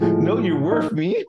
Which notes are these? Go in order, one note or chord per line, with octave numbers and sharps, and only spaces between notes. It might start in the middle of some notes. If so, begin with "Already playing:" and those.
Already playing: A2 F3 G#3
D#4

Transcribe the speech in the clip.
know your worth me?